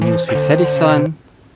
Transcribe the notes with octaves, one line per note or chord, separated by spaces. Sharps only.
E3 C5
C5
D3
D#3
D3
C#3
C3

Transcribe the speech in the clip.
Newsfeed fertig sein.